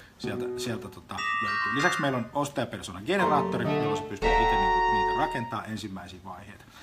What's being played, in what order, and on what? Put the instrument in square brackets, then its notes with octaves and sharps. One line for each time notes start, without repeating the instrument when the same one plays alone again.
[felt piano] B2
[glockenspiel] D6 D#6 A#6 B6 E7 F7
C#6 F6 G6 A#6
C6
D#6 F6 F#6 A6 C7 F7
[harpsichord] F#2 G3 A#3 [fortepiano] A3 A#5 C6
[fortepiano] D3 D#5 [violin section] A3
[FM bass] D#1 [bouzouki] F#4 E5 G5 [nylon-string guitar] A4 D5 F5 [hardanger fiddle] A#5